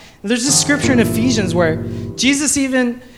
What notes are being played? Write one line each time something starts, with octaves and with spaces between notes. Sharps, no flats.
G1 E3 D#6
G1 A#2 E4